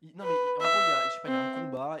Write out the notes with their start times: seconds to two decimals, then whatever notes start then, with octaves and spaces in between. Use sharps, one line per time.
0.23 B4
0.60 E5
1.27 C4